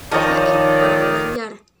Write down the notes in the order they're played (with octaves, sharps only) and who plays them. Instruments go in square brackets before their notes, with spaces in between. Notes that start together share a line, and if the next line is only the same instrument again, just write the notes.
[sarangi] D#3 [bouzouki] F3 C#5 [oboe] D5